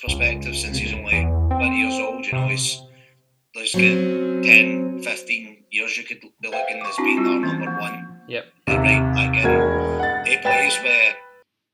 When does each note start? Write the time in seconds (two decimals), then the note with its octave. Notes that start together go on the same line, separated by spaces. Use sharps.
0.07 C#2
1.12 E2
1.51 C4
2.32 C3
3.74 F#3 C4 C#4
6.52 B4 C5 E5 F5 G5
6.81 C#6 D6
6.98 C4 D4 E4 F#4
7.17 G3 C4 F4
7.43 E3 A#3 C#4
7.66 F3 A#3
8.67 D#2 C3
9.43 E1 B2 F#4 A#4 G#6
9.99 F#5 A6
10.45 B4 G5 A6 E7